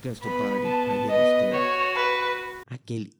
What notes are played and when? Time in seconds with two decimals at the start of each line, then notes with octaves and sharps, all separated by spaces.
0.23 B3 B5
0.65 A5
1.09 B3 D#5
1.52 F#4 C#5
1.95 B4